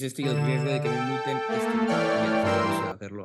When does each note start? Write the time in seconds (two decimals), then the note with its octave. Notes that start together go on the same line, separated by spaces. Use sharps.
0.22 D3 E7
0.84 A4 G5
1.48 A3 A#3 A4
1.87 E3 A3 C#5 D5 G5 F6
2.43 G2 E3 A#4 G5 C6 E6